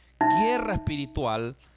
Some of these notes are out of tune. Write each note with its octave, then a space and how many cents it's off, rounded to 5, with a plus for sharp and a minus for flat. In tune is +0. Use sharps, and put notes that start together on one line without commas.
D#4 +0 E5 +0